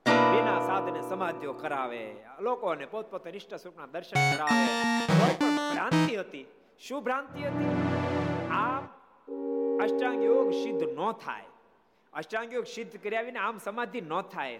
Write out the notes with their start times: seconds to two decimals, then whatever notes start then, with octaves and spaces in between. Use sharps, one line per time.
0.06 B2 A#3 D4 E4 A#4 B4
4.15 C#3 F#5 C#7
4.47 A#3 A5 A#6
5.09 D#3 E3 F#3
5.41 D4
5.91 E3 D#4
7.26 F#2 B2 E3 D4
9.30 C#4 G4 A#4